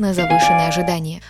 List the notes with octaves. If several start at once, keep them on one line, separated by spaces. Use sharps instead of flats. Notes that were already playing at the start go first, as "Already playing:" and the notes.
F5
G#5
D5